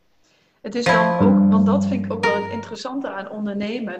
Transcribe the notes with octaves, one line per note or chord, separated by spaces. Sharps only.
F3 E4
G2
A#4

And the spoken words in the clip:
Het is dan ook, want dat vind ik ook wel het interessante aan ondernemen.